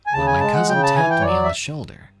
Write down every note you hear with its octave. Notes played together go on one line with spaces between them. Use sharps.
G#5
C#3 A5
G#5
G#3 A5
F#5
C#3 G5
A5
E3 G#5
G5
C#5
F#3 D5
E5